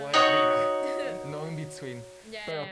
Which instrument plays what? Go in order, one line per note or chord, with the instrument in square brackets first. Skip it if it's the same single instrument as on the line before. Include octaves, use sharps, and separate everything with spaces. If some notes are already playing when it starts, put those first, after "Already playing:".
[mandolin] D#4 F#4 C#5